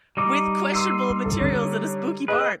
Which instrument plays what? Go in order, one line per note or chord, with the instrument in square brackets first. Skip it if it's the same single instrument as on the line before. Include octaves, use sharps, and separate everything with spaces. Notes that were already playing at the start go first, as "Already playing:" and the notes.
[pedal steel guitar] G3 D#4 D6
[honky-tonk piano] C6 E6 C7
A4
D3 C#4
[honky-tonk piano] G#4 D#5 [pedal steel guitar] B4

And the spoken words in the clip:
with questionable materials in a spooky barn.